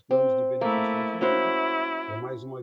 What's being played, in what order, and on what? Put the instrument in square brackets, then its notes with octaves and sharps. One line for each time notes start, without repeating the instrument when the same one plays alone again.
[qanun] C4
[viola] A3 E4 [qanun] A#3
[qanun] C#4 F#4 C5 [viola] E4